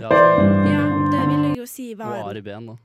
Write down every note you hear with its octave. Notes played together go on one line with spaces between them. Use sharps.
E3 C5 D5
G2
D3
D3
D3